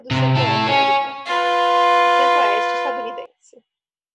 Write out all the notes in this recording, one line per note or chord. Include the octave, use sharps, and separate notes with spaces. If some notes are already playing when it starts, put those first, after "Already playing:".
C3
E4 A4
C#5 G#5
F4 B4